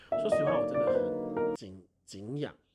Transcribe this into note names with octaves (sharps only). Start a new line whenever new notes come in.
D3 F#3 A#3 D#4 E5
D#5
C#5
D5
D5
C5
B4
A#4